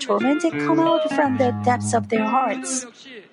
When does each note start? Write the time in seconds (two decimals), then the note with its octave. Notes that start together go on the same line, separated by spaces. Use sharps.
0.21 F4
0.52 D3
0.86 D#5
1.11 C#4
1.25 G#2
2.16 C4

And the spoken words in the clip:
torment they come out from the depths of their hearts.